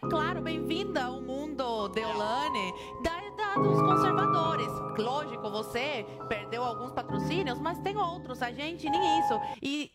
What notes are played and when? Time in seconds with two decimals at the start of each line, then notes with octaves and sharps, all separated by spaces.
0.02 C#2 C#3 F3 G#3 B3 D#6
1.79 C#6
2.01 A#5
2.24 B5
2.46 C6
3.56 C3 D#3 G#3 C#6
3.78 D6
3.91 E6
4.00 D#6
4.22 D6
4.44 D#6
6.20 E6
6.65 D#6
7.09 D#2 D3 G3 C4 A5
8.86 G#5
8.95 A5
9.05 G#5